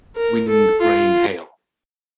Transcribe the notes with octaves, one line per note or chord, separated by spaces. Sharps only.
A#4
A4
F4